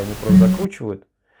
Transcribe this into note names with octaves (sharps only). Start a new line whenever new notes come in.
F#3